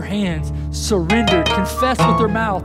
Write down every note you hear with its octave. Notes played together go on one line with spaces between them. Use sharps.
G#4 F5
E4 D#5
A#3 A#4 D#5
D6
E3 F3 A#5 C#6
G#5